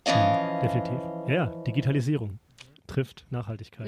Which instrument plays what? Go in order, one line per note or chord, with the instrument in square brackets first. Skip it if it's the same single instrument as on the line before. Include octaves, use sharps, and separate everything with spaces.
[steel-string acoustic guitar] E3 F3 C#4 D#5 F5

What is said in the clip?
Mhm, definitiv. Ja, ja, Digitalisierung trifft Nachhaltigkeit.